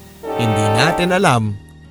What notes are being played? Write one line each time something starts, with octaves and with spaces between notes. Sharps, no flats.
D3 C#4 D#4 G4 A4